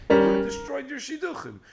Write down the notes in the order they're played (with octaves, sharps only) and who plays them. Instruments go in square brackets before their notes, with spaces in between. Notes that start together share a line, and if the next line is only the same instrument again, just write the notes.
[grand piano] G3 C#4 [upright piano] A#4